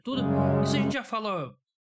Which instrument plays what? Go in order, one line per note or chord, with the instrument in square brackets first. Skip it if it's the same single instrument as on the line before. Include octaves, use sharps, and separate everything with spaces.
[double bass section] F#2 C#3 G3 G#3